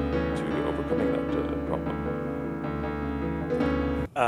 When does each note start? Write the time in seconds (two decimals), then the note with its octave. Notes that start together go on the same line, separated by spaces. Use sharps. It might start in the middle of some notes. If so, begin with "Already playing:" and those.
Already playing: D2 C#3 B3
0.13 E3 C#4
0.32 D2
0.51 D2 D4
0.70 C#3
0.89 E3 B3
0.98 C#4
1.05 D2 B3
1.28 D2 D4
1.48 C#3
1.67 E3
1.86 D2
2.06 D2 B3
2.25 C#3
2.44 E3
2.64 D2
2.83 D2
3.02 C#3
3.22 E3
3.41 D2
3.50 B3
3.60 D2 C#4
3.80 C#3